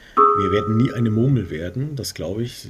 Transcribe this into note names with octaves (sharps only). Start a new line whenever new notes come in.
G#4 C#6 D#6 E6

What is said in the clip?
Wir werden nie eine Murmel werden, das glaube ich.